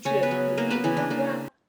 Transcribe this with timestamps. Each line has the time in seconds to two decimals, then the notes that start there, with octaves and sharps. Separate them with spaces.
0.05 C#3 C#4 C#5
0.23 B3 B4
0.31 F#3
0.57 A#3 B3 A#4
0.71 B3 B4
0.84 C#3 E3 E4
0.97 D4
1.10 A#3 D4